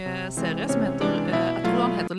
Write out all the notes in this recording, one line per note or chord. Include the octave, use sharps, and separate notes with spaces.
C3
E3 G#3 C4 C5
C3 C#4 C#5
E3 G#3 D4 D5
B2 E4 E5
F#3 A3 F4 F5